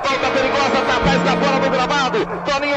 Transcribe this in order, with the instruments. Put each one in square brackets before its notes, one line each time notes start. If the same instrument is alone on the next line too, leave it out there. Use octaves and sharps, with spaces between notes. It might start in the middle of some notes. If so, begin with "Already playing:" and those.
[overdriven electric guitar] A3 C#4 [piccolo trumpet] D#4 [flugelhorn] A#4
[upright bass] D3 F3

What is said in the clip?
falta perigosa, Tatá está fora do gramado. Toninho